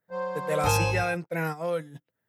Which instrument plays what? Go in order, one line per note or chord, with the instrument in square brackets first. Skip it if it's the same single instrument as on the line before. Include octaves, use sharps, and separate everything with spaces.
[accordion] F#3 C5
[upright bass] G#1 [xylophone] A#4 A5 D#6 [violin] G#5 E7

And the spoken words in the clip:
desde la silla de entrenador